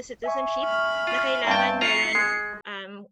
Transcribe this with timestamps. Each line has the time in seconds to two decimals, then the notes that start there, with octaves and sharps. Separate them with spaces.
0.24 E5 G#5 C#6
0.64 B5 F6
1.07 F4
1.47 G2 C4 G5 A5
1.81 F4 A#5 C7 C#7
2.15 G#3